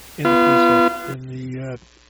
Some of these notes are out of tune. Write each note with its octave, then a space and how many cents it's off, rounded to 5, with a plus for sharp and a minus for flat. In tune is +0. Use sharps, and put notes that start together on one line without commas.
B3 +0 F4 -30